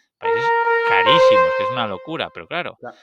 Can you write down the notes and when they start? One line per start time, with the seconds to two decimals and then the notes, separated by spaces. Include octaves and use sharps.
0.24 A#4
0.65 A#4
1.06 C5